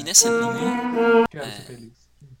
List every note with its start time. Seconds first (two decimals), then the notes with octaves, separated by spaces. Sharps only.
0.22 A#3
0.59 B3
0.95 A#3